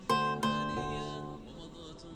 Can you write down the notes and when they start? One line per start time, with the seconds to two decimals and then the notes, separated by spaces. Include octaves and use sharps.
0.09 D2 C5
0.43 D2 C5
0.77 D2